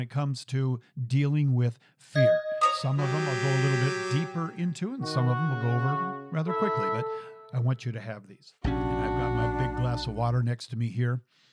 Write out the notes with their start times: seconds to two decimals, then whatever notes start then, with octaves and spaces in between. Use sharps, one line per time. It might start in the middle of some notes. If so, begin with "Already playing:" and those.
2.15 D#5 G#6
2.61 C#5 A#5 D#6
2.98 F#3 G4
5.01 D#3 F#4
5.49 C#3
6.48 E4 A4 E5
8.64 A#1 C3 C#4 D4 F#4